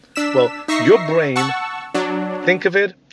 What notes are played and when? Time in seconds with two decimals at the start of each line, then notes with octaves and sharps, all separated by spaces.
0.16 D4 E6 B6 E7
0.68 D#4 E5 C#6 A#6 C7
1.36 F#5 A5 C#6 E6
1.94 F#3 D4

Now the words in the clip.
Well, your brain, think of it